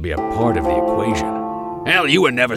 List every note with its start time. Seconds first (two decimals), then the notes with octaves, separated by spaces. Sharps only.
0.17 A2 G4
0.41 A2
0.64 F3
0.88 A3
1.11 A2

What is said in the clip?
be a part of the equation. Hell, you were never